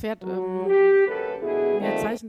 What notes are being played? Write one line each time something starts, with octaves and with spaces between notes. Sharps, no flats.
F#3
G4
F#2 A4 B4
B2 D3 E4 G#4
D#3 F3 G3 A3 A#3 C4